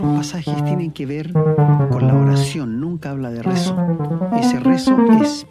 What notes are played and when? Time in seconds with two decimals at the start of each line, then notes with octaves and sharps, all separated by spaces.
0.03 D3
0.47 D3
1.35 D#3
1.45 D#3
1.58 D3
1.68 D3
1.79 C#3
1.90 B2
2.01 C3
2.12 C#3
3.46 F#3
3.55 F3
3.66 F#3
3.77 F3
3.88 E3
3.99 D3
4.10 E3
4.21 F#3
4.32 A#3
4.43 B3
4.65 C4
4.87 C4
4.98 A#3
5.09 A3
5.20 D4